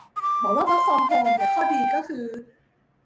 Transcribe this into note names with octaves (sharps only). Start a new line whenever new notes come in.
D#6
D6
C6
F5
F5
G5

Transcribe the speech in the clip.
บอกว่า work from home เนี่ยข้อดีก็คือ